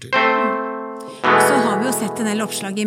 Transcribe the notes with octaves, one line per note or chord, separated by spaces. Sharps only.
A3 C4 C5
B2 E3 G#3 A3 B3